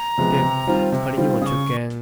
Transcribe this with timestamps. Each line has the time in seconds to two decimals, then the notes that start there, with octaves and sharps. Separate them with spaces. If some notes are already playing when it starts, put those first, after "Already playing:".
Already playing: A#5
0.18 C3 F3 G#3 B3
0.43 C3
0.67 D#3 G3 C4 F4
0.92 C3
1.17 D#3 G3 C4 F4
1.42 C#3 D#6
1.46 C#6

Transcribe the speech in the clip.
で仮にも中堅、